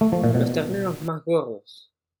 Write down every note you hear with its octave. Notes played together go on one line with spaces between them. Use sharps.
A3
F3
A#2
B2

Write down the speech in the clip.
los terneros más gordos,